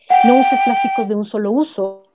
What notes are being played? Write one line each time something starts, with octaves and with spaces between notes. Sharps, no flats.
F#5 G5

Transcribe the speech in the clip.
no uses plásticos de un solo uso.